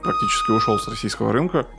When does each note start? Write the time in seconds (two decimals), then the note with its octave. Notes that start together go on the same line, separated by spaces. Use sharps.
0.04 D#6